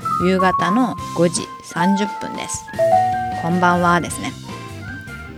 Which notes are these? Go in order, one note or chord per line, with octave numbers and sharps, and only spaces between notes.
E6
D#6
C#6
C#6
C6
A5
E5
F#5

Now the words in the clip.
夕方の5時30分です。こんばんはですね。